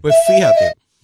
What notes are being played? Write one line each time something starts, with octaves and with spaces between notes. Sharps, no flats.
E5
E5
E5
D#5